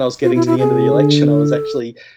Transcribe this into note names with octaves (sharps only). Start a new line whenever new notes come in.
B2 F4
E4
E4
C3 G#4
D3
A4